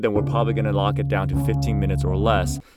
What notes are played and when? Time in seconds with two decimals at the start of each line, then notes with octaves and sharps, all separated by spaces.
0.16 D2 C#3 D4
1.33 C#2 C#3 C#4
2.06 G#3
2.21 A3
2.36 B3